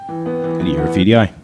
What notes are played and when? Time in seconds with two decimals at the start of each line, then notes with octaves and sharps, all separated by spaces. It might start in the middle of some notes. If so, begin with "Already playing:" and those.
Already playing: G5
0.09 E3
0.26 B3
0.44 E3
0.60 B3
0.77 E3 F#5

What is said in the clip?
Die hier VDI.